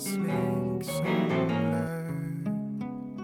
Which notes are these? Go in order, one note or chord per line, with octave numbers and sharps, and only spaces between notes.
G3
E2 B2 G3 C#4
D#2 C#5
F#3 G3 A3 A#3 D#4 E4
A2 C3 F#3 C4 A4
G#2 A#3 C#4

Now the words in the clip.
slik som lauv